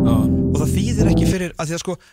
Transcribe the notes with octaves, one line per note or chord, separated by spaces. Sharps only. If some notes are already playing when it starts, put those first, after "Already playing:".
Already playing: F1 E2 C3 G3
A#1 G#2 E3